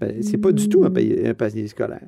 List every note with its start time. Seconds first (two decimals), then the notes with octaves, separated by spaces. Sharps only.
0.17 G#3
0.47 G#3
0.77 F#3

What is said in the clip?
c'est pas du tout un un palier scolaire.